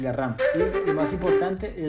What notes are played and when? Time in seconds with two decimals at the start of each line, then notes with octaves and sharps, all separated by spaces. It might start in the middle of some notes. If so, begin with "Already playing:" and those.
0.39 C5
0.45 D5
0.59 A4
0.73 G4
0.86 G4
0.99 D4
1.27 G4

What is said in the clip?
la RAM. Y lo más importante